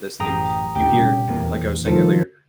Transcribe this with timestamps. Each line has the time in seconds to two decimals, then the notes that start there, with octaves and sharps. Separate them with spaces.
0.20 A1 F#2 G4 G#4 G5 A#5 D#6
0.75 D#2 C#3 G4 G5
0.93 C2 A#2 C#4
1.28 D#1 E2 A#3
1.85 C2 D#3 F3 A4